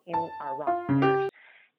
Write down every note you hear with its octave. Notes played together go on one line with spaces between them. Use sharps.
A5
F4
C#3
G4